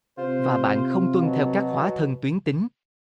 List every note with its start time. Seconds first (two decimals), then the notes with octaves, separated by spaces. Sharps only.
0.18 C3 F4 C5
1.22 B2 F#3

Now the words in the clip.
Và bạn không tuân theo các hóa thân tuyến tính.